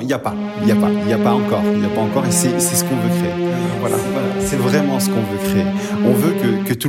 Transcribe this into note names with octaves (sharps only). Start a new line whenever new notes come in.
G#3
F3
G3
G3
G#3
G3